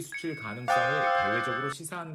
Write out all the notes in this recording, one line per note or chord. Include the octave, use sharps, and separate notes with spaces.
G#6 C#7
C5 F5 G5 D6 D#6 F#6 A6
E6 C#7